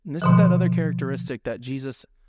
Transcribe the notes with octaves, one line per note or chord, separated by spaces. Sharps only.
B2 D3 F3